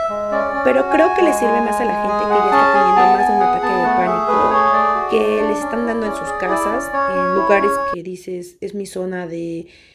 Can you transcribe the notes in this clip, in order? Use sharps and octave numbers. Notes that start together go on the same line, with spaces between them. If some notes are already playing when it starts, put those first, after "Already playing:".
Already playing: E5
G#3
C#4 D5
C#4
F#4
G#5
F#4
G#3
G#3
G#3
G#3
G#4 G#5
G#4 F#5
C#4 A5
G#4 G#5
B3 A5
B3 G#5
G#4 F#5
B3 A5
A3 F#5
G#4 E5
A3 B4
G#4 C#5
A3 D5
F#4
A3
D4
C#4
E4
C#4
G#4
E4 D5
C#4
C#4 C#5
C#4
E4
C#4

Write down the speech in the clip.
pero creo que le sirve más a la gente que ya está teniendo más de un ataque de pánico, que les están dando en sus casas, en lugares que dices es mi zona de